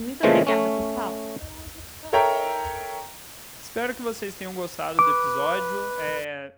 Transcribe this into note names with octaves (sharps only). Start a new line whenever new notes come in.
A#2 C#3 E3 F3 G#3 A3
A3 C#4
A4 A#4 C#5 E5 G5 A#5
B4 D6